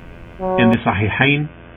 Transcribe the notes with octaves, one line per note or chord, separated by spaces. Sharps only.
F#3